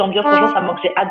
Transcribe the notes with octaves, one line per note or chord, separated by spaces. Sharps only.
D4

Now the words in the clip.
ambiances. Franchement, ça me manque. J'ai hâte